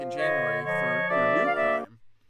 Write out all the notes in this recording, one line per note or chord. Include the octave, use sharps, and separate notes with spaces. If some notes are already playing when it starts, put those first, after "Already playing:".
Already playing: F3
D3 C#5 D#5
F3 C#5 D#5
D2 D5 E5
F5
A#3 D5 E5